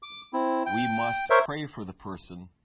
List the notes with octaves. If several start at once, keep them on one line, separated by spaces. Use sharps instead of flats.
D6
C4 E4
G5
A#4 C5 C#5 E5